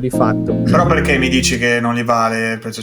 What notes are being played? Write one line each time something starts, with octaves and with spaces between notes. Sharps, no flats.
A#2 F3 A3 C4 D#4
A#2 F3 A3 C4 D#4
D2 C#3 F3
D2 C#3 F3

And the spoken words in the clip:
di fatto. Però perché mi dici che non li vale il prezzo?